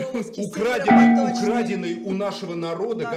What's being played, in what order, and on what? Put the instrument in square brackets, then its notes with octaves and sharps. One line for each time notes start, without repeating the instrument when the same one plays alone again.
[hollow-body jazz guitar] A#3 E5 F#5 G5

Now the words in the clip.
Украденный, украденный у нашего народа, народа.